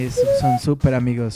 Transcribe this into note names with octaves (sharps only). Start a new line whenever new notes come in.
B4
C#5
F#5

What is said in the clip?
son súper amigos.